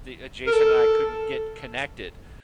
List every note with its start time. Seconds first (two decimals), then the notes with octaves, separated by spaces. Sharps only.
0.47 A#4
0.53 A4